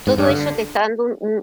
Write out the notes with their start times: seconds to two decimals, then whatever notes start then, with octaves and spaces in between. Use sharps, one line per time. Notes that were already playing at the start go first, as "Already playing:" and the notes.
0.07 G#2
0.18 G2
0.30 D3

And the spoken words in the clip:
Todo eso te está dando,